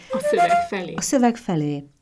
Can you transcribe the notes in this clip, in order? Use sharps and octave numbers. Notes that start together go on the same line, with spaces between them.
C5
D5
F5
F5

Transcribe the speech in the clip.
A szöveg felé. A szöveg felé.